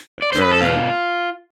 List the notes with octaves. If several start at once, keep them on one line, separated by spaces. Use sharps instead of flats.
D5
C5
B4
A4
B2 F4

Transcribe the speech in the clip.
ouais.